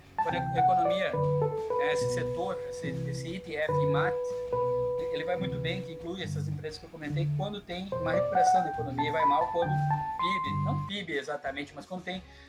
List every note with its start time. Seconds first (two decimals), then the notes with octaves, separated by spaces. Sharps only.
0.19 A5
0.29 D2 C3 E3 G5
0.58 F#5
0.85 D5
1.13 F#2 D3 B4
1.42 A4
1.70 B4
1.98 C2 B2
2.84 C2 C3 E3
3.69 F#2 D3 B4
4.53 C2 B2 B4
5.38 D2 C3 E3
6.23 G2 D3
7.08 E2 D3
7.92 E2 B2 C5
8.14 D5
8.35 F#5
8.47 F#5
8.56 G5
8.78 E2 B2
8.99 A5
9.20 B5
9.41 A5
9.62 E2 D3 G5
9.91 A5
10.19 C6
10.47 G2 D3